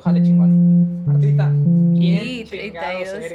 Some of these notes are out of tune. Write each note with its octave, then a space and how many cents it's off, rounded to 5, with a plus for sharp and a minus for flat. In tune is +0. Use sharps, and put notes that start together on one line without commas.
F3 -5
D3 -30
F3 -35